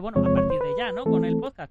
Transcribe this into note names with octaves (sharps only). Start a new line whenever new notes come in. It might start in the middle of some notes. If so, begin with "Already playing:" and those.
E2 C3 F3 G#3 C4 C#5
C#5
C#5
C5
B4
E3 A3 C4 A4